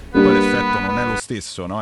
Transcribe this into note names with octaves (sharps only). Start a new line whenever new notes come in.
G3 A#3 B3 D4 G4 B4
B3 B4